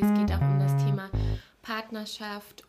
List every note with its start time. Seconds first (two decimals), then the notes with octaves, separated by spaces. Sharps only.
0.02 G#3
0.28 E2
0.41 C#3
1.13 G#1